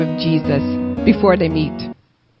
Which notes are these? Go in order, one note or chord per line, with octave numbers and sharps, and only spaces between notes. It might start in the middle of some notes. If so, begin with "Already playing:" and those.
Already playing: B3 D#4
D#3
D#3
F#2 B3 D#4
F#2
F#2
E2 A#3 C#4
E2 G#3
E2
E3 F#3 A#3